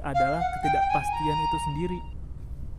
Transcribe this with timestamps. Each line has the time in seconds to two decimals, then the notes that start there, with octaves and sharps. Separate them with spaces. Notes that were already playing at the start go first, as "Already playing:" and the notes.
0.14 F5
0.39 F#5
0.63 G5
0.80 G5
0.89 G#5
1.13 A#5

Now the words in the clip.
adalah ketidakpastian itu sendiri.